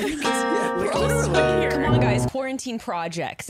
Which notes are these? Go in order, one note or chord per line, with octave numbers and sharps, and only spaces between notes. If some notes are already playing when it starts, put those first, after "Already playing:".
A#3 C4 A#4
D2 C#5
F#4 A#4 D#5
A1 B2